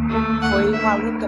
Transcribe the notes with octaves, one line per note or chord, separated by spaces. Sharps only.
A3
F#5
E5